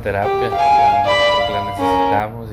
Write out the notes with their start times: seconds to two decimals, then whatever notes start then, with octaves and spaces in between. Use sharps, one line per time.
0.23 G4
0.55 F5 G#5
1.05 D5 B5
1.41 F5
1.79 C#4 A#4